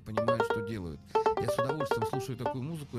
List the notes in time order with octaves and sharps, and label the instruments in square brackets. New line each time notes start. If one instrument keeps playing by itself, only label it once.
[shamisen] D5
C#5
A#4
A#4
A4
A4
G4
D5
C#5
A#4
C#5
A#4
A4
G4
D4